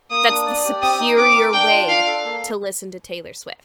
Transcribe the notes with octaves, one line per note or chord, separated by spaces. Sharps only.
A#3 D#6
D4
D5
G4
C4 D#6
D#4
C4 D6
A#4
D4 G5
F4
D4 F5
A4
A#3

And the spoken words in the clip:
that's the superior way to listen to Taylor Swift.